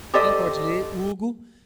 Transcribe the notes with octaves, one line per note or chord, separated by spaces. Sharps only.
G4 A4 C5 D5 D#5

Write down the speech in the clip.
Quem pode ler? Hugo.